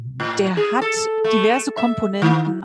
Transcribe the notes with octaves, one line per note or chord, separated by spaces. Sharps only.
A2
G#4
A4
A3
E5
D#3